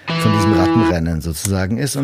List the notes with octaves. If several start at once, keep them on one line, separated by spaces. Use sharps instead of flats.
E3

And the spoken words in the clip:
von diesem Rattenrennen sozusagen ist Voll.